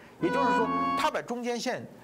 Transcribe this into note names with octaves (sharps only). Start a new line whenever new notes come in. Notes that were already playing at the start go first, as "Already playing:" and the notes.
F2 F3 A3 C#4 F4 B4
C#5